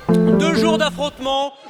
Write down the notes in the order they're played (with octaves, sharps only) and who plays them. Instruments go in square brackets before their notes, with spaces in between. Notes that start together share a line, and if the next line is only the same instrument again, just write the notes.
[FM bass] F3 [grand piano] A3
[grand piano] A3
G3
A3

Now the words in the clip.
deux jours d'affrontements,